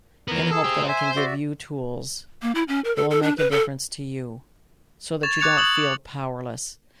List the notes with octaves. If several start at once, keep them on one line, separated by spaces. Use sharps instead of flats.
E3 B3 A#4
G#4 A4 E6
G4 C5
C5 E5 G#5
F#4 D5 E5
A#3
E4
C#4
A#4
A4
A4
D4
B4
A4
C#6 G#6 A6 E7 F7
C#6 D6 F#6 G#6 C#7 F7
D#6 G#6 F#7